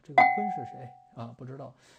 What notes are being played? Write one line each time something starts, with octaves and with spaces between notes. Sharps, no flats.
F#5 G5